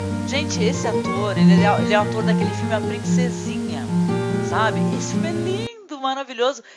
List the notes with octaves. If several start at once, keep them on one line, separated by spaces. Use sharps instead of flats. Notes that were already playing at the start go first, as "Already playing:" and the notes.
Already playing: G2 A#4
A#3
G2
F3
A#2 C5
A#4
A#3 A#4
C#5
A#2 C5
F3
A#2 A#4
A#3
A#2
F3
G#2 G#4
A#3
G#2 G#4
F3
G#2
A#3
G#2
F3
A#2 G4
G#3
A#2
F3
A#2 C4
G#3
A#2